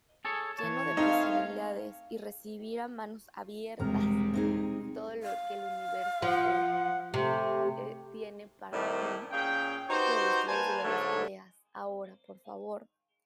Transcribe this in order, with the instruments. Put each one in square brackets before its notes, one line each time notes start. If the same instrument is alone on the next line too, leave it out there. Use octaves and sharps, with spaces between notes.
[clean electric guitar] G#4 A4 C#5
[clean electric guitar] E3 A5 [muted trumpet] C#5
[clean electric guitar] A3 C4 [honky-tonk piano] D#4 [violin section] F5
[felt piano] E1 C3 F6 [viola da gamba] G3 G#3 [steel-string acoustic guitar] A#5
[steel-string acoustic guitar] C4 D#4 G#4
[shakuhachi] F5
[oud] F3 [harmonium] F#5
[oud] C3 [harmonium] A3 G4
[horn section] A2 C3 D#3 G3 A3 A#3
A#2 C#4 G#4 F5 G5
D#4 F#4 G4 B4 C5
A#3 B4 C5 D5 G#5 A5
G#2 D3 F#3 A3 A4 C#5